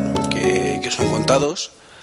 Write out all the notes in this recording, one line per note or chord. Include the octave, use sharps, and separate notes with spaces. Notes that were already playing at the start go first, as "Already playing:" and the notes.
Already playing: E2 C#3 G#3
A4
F#4
D#2 D#3 F#3 G#4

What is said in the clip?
que, que son contados